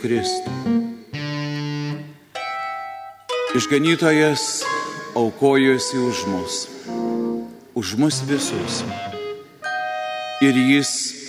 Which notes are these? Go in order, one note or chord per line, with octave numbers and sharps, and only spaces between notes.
F#4
C3
A#3
D3
E5 F#5 G5
B4 D#5
D#4 G#4
A4
C#5 C6
B4
G#1 F3 A#3
C3
C#4 D#4 C5
D#3 F3 F4
G2 C3 A3 A#3 C4
G2 F5
G#4
D#5 F#5 G6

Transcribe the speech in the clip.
Kristų. Išganytojas aukojosi už mus už mus visus. Ir jis